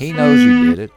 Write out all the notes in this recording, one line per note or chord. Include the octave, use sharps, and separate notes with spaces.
B3